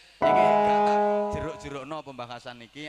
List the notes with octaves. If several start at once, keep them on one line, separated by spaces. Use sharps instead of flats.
G#3 E5 F#5 B5